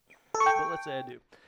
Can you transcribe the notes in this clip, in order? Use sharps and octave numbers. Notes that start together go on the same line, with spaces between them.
A4
C#6
G5